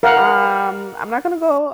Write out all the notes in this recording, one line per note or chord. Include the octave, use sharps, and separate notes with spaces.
A#4 F5 F#5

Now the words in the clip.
Um, I'm not gonna go.